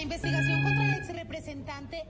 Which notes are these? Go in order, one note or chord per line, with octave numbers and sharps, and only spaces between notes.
C#3 G#5